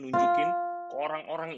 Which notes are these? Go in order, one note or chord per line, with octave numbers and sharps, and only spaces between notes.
F4